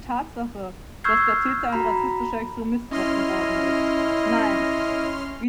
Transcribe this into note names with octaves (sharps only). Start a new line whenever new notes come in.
C#6 E6 F6 G6 G#6 C7
F#4 A#5 B5
C#4 E4 D#5 C6 F6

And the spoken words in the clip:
Tatsache, dass der Täter ein rassistischer Extremist geworden ist. Nein. Wie